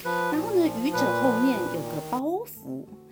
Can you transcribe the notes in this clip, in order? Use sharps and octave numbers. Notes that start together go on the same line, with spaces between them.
F3 B4
A#2
F3
A#2 B4
F3
A#2
D#3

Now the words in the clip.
然后呢，愚者后面有个包袱，